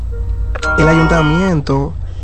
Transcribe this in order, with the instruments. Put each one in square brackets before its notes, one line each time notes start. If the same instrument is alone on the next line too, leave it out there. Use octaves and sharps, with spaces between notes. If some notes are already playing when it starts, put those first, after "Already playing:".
[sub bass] G1 [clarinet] A#4
[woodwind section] D#3 G3 [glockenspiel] C#6 F6
[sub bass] A1 [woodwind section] D#3 [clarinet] B3 [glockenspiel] A#5 C#7
[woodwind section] C2 B2 C#6 [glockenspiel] B5 A#6
[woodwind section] A#4 [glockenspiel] D#7 F#7 G7